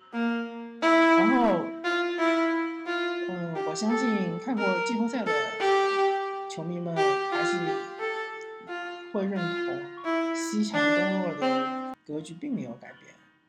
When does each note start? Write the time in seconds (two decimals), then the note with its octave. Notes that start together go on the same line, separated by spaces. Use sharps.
0.13 A#3
0.82 E4
1.84 F4
2.19 E4
2.86 F4
3.55 G4
3.89 A4
4.58 A#4
5.26 A4
5.60 G4
6.97 G4
7.32 F4
7.66 G4
7.99 A4
8.68 F4
9.36 F4
10.05 E4
10.74 D4
11.41 C4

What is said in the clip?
然后，嗯，我相信看过季后赛的球迷们还是会认同西强东弱的格局并没有改变，